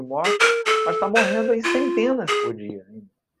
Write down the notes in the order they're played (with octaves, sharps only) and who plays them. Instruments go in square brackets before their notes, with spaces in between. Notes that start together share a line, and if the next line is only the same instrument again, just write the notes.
[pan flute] G#4
A#4
A4
C5
F4
G#4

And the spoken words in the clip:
mortes, mas está morrendo aí centenas por dia.